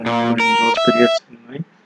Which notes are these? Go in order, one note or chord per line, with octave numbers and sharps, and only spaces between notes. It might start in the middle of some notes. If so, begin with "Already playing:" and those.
A#2
A#4
E5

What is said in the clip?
during those periods in my,